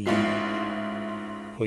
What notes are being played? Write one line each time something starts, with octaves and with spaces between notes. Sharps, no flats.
A1 G#2 E4 F4 C7